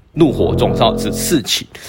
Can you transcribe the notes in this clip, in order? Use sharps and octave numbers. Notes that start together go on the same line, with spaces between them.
F1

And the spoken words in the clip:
怒火中烧是事情，